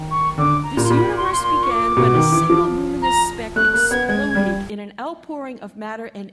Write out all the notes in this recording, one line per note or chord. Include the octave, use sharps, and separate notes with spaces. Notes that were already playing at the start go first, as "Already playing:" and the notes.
Already playing: D#3
C#6
D3 D6
A#5
A#2
C6
A#2 B5
C6
C#6
C6
C6
C#6
D6
B2
D#3
E3
F3
A#5
A3 F#6
A#3 F#6
B3 G#6
G#3 G#6
G3